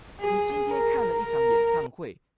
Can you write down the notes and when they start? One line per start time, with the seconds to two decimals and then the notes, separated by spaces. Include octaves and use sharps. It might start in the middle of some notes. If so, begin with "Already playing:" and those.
0.20 G#4
0.69 A#4
1.17 A#4